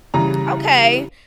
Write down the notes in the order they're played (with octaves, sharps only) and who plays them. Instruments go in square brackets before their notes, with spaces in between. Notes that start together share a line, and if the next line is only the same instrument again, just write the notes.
[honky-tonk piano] C#3 E3 G3 A#5